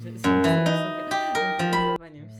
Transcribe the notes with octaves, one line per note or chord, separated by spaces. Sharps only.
F#2
E3
D#4
G4
A#4
F3
B5